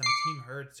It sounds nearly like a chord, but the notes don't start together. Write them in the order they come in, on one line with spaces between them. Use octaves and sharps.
C7 D6 C#7